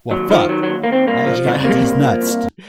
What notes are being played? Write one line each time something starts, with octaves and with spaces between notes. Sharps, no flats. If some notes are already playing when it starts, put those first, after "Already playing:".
D#2 F#3
D#3 F3
D#3 F#3
F#3
D#2
A#3
D#2 C4
C2 A#3
F3
C2
C3 A#3
C2
F3
C2